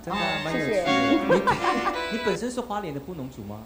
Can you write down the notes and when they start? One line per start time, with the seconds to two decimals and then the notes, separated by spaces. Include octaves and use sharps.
0.11 C#5 A5 A#5 C6
0.48 D#4 G#4
0.84 A3 C#4 F#4 C#5 F5 F#5
1.15 G3 G#3
1.57 D4 F4 F#4 C6
1.94 E4 B4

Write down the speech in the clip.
真的蛮有趣的。你你本身是花莲的布农族吗？